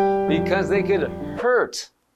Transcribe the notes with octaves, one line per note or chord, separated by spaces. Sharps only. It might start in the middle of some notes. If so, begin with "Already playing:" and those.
Already playing: G3 G4 G5
F2
F2
D3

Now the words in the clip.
because they could hurt